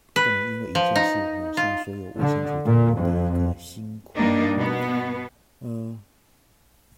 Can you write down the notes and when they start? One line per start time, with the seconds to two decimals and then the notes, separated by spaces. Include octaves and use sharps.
0.16 B4
0.75 F3
0.96 D#4
1.57 F4
2.19 D3
2.66 A#2
2.98 F2
4.16 G2 G3 A#3 D4 D#4
4.56 B2 B3